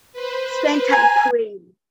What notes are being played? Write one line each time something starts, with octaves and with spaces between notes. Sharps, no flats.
B4 C5
G#5 A#5 G#6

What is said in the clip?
spend time praying,